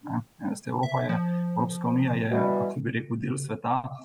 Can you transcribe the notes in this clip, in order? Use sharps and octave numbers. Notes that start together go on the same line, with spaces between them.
E5
F3
B2 E3 G3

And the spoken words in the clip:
Ne. Ste, Evropa je, Evropska unija je, kako bi rekel, del sveta,